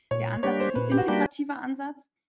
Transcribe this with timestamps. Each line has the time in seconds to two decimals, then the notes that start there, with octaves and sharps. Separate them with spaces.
0.11 A#2 C#5
0.43 G3 A#3 D4 G4 C#5
0.60 C5
0.75 A#2 B4
0.91 G4
0.98 F#4
1.08 G3 A#3 D4 G4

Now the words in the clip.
Der Ansatz ist ein integrativer Ansatz